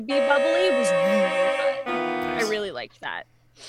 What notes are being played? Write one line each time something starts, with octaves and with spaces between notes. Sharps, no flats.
C4 D#4 C#5
D#3 E3 B3 F4